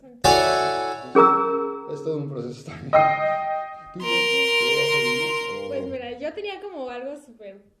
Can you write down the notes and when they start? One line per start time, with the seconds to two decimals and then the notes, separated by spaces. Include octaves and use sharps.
0.24 E4 F#4 A4 C#5 D5 G#5
1.15 C#4 G#4 A#4 A#5 E6
2.93 D#5 G5 D#6 C7
4.03 A#4 C6